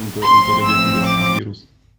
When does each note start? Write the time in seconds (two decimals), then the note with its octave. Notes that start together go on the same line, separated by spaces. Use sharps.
0.24 A1 A2 F3 C4 C6
0.65 E6
1.06 D6